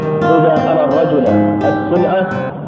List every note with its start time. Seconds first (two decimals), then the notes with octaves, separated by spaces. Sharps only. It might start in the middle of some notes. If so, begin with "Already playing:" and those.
Already playing: D#3 G3
0.21 F4
0.56 C4
0.91 F3
1.26 G#2
1.61 G4
1.96 G3
2.31 C3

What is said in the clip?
إذا أرى الرجل السلعة